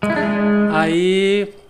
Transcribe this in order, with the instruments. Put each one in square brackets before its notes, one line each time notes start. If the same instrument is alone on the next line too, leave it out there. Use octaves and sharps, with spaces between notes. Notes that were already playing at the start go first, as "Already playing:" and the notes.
[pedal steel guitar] G#3
E4
D4
G#3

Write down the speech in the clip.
Aí